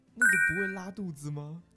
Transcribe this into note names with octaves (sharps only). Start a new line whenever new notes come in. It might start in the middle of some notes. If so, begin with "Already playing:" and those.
F#6 G6 A#6 D7